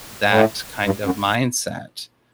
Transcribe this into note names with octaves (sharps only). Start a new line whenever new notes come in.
A2
G2
F#2